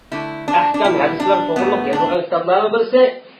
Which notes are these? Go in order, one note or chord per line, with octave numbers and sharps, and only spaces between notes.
D3 A3 E4
D4
D4
B2 G3 E4
D4
A2 A3 B3
D4